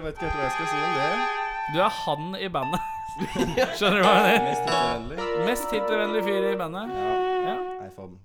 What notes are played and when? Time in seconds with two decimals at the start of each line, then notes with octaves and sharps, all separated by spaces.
0.18 G4 G#4 G5 A5
2.63 A5
4.04 D4 A#4 F#5 G#5
4.68 E3 C#4
5.17 F4 A#4 D5 B5 E6
6.87 F#4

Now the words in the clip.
vet ikke helt hva jeg skal si om det. Du er han i bandet. Skjønner du hva jeg mener? Mest Hitler-vennlig. Mest Hitler-vennlig fyr i bandet. Ja. Ja. Nei, får,